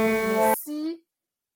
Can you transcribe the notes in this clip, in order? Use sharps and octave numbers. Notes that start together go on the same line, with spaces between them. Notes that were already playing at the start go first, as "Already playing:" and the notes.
Already playing: A3
C5 E5 A5